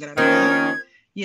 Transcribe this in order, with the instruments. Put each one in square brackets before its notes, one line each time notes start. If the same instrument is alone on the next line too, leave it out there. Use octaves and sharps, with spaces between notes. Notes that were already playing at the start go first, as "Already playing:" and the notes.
[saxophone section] D#3 [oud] F3 A#3 C4 [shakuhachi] C#4 [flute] G#6